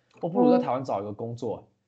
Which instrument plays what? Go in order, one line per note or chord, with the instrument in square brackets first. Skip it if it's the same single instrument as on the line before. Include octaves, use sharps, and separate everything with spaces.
[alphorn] B3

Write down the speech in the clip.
我不如在台湾找一个工作。